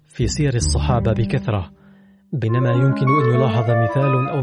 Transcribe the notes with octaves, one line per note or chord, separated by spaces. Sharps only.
B1
D2
G3
F4
C#5
C#4
G#3
C#6
A4
A3
F5
D5
E4
D#6
F5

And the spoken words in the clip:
في سير الصحابة بكثرة، بينما يمكن أن يلاحظ مثال أو